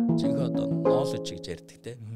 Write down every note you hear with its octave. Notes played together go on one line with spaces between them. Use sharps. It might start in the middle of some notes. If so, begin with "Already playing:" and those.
Already playing: A#3
E3
C#4
E3
C#4
E3
C#4 G#4 C5